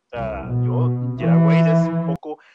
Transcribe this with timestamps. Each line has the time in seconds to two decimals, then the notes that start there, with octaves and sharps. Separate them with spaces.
0.15 C2
0.48 B2
1.20 E3